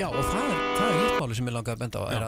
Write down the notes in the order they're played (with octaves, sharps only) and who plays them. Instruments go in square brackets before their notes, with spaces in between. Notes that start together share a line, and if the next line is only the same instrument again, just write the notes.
[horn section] G2 E3 G#3 B3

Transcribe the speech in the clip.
Já, og það er, það er hitt máli sem ég langaði að benda á er